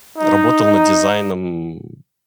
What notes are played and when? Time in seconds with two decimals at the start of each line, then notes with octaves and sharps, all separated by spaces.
0.17 D#4
0.63 D#4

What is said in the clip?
Работал над дизайном